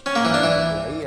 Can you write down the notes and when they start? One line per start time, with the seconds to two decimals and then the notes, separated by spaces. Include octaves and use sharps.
0.06 C#4
0.15 A#3
0.25 E3
0.34 D4
0.43 E3